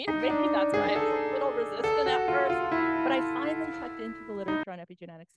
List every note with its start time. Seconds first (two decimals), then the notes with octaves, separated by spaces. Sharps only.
0.08 D#4
0.30 D4
0.74 G#4
0.95 A4
1.84 A4
2.06 F#4
2.28 F4
2.50 F4
2.72 E4
4.48 D#4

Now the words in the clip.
And maybe that's right. why I was a little resistant at first. But I finally tucked into the literature on epigenetics.